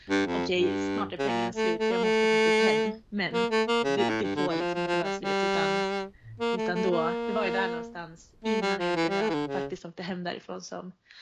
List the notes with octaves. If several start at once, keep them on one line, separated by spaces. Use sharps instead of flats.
G2
F2
G2
C#3
A#2
A3
A3
A#3
A3
A#3
A3
A#3
C#3
A#2
A2
G2
D3
E3
F3
F3
F3
G3
G3
A#3
A3
A3
A#3
A3
G3
F3
E3
G3
A3
E3
D3
C#3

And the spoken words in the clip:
okej, okay, snart är pengarna slut så jag måste faktiskt hem. Men det, det, får liksom inte vara slut utan, utan då, det var ju där någonstans innan egentligen jag faktiskt åkte hem därifrån som,